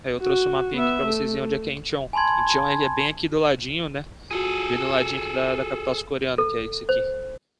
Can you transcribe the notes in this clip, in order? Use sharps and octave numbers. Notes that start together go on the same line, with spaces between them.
F#4
B3 E5
A3
G#5 A5 B5 C6 G#6
F4 F#4 G#4 A4
A4
C5